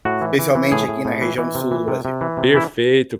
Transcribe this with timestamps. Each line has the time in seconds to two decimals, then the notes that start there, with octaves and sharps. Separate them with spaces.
0.05 A2 F#4
0.21 E3
0.39 E3
0.55 E3
0.72 A2 G#4
0.88 A2
1.05 A2
1.21 E3
1.38 E3
1.55 C3
1.71 E3
1.88 C3
2.05 C3
2.21 E3
2.37 C3
2.54 E3 E4